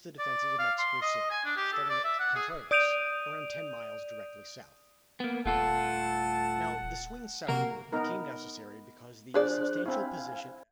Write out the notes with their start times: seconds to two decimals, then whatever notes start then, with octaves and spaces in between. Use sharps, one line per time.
0.19 D5
0.59 F5
0.79 C6
1.02 D#5
1.31 G#5
1.45 D4
1.57 G4
1.73 A4
1.89 D5
2.04 E5
2.19 F#5
2.35 G#4
2.71 D5 D#6 G6 D7 D#7 F7
5.20 A#3 B3
5.46 D#1 A3 F4 A4 F#5 A5
7.48 C3 A#3 C4 F#4 A#4
7.92 B3 D#4 A#4
9.34 F3 D4 G#4 C5 D5 F#6
9.86 C4 E4 F5 G#5